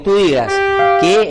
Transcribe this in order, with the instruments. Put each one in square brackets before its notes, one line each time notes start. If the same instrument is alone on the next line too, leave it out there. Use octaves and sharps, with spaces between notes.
[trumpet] G4
[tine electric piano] F5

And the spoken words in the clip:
tú digas que